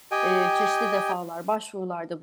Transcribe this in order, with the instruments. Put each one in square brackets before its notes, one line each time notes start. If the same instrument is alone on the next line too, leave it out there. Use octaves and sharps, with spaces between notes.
[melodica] G4 D#5 G5 G#5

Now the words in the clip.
e, çeşitli defalar başvurularda